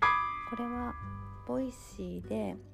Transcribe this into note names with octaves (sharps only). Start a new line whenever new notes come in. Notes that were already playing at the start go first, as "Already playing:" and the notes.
B5 D6 D#6 G#6 C7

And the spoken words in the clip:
これはボイシーで